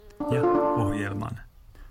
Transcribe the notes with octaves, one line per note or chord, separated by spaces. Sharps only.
D4
A4
F4
D4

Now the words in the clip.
ja ohjelman.